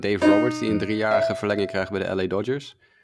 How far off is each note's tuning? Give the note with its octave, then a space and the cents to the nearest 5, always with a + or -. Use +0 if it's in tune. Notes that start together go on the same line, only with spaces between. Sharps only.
D#4 -20
E5 +0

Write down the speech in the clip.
Dave Roberts, die een driejarige verlenging krijgt bij de LA Dodgers.